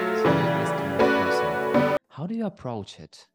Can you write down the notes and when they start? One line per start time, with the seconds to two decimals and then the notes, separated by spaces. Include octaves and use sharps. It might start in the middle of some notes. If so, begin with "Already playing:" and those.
Already playing: F#3 A3 F4
0.25 C#3 E3 G3
0.99 A3 C#4 F#4 B4 D5
1.74 D3 G3 B3